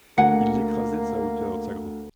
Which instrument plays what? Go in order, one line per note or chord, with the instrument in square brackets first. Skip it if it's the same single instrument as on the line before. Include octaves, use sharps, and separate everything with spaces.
[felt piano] D2 [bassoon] A#3 [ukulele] F#5 G#5